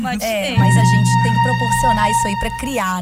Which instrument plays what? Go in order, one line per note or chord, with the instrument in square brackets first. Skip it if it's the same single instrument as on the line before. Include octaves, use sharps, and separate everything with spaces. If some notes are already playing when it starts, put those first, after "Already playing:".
[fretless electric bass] B2 F3 F#3 [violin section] A#5